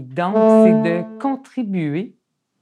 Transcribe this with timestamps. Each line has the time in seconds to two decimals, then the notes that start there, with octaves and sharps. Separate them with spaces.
0.33 A3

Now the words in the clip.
Donc, c'est de contribuer